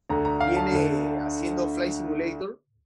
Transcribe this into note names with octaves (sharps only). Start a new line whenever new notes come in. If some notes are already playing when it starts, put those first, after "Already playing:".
D2 D3 A#5
A#5
F5
A5
D2 D3